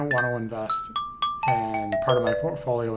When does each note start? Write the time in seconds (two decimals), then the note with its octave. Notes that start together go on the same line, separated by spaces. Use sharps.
0.11 A6
0.18 G6
0.70 E6
0.96 D6
1.22 D6
1.43 A5
1.48 G5
1.74 G5
1.92 E5
2.09 B4
2.27 D5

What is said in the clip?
want to invest in part of my portfolio